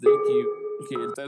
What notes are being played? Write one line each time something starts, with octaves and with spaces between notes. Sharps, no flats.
G#4
E6